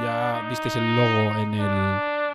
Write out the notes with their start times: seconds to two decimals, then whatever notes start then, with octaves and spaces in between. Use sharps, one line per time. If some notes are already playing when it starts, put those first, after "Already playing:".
Already playing: D4
0.32 D#4
1.59 D4